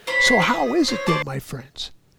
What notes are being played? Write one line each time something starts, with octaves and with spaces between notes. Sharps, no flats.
C5 C#5 B5
D#6
C5 C#5
C5 D5 A5